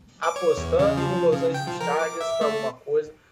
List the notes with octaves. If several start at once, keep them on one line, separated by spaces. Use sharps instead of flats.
D6
C#5
E2
C#3
F3
C#3
G5
F3
A#4
D6
E5
A3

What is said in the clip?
apostando no Los Angeles Chargers para alguma coisa.